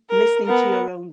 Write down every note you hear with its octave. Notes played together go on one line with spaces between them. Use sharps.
A#4
B3 A#4